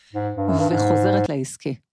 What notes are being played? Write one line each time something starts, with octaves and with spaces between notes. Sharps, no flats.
G#2
G2
F#2
G2
G#2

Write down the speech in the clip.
וחוזרת לעסקי,